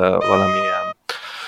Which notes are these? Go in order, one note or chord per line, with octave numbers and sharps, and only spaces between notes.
D#5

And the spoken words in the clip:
valamilyen